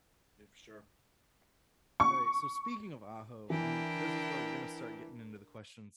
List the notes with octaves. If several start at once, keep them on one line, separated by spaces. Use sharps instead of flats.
C#6
E3 D4 E4 A#4 G5